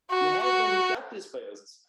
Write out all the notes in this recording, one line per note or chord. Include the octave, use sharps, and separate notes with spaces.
F#4
F#4